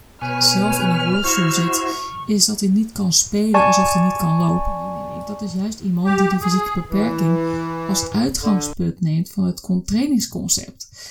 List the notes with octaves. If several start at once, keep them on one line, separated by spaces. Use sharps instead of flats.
B2 B4 C#5 G#5 F6
E4 F#4 C5 C#6
D5 G#5 A5 C#6
G4
G#4
E3
D3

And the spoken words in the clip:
ja, zelf in een rolstoel zit, is dat hij niet kan spelen alsof hij niet kan lopen. Nee, nee, nee. Dat is juist iemand die die fysieke beperking als uitgangspunt neemt van het trainingsconcept.